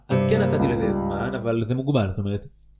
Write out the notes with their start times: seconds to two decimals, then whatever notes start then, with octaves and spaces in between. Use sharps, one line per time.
0.11 G2 C3
0.35 A#3
0.59 C#2
0.82 G3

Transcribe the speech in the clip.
אז כן נתתי לזה זמן אבל זה מוגבל זאת אומרת